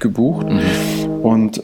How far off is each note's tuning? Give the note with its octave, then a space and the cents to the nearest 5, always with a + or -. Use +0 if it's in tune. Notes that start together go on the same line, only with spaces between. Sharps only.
D#3 +30 G#3 +0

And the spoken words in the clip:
gebucht. Mhm. Und